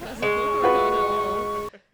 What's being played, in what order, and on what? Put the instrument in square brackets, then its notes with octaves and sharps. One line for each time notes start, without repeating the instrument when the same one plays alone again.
[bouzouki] G#3 [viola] C#6
[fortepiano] F4 F#4 B4